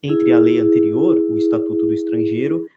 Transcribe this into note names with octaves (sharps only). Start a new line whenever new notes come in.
E4 G#4